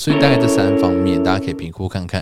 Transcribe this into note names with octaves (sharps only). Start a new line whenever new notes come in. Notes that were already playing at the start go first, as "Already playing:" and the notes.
C#4 E4 A4 A#4 C#5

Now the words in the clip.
所以，大概这三方面，大家可以评估看看。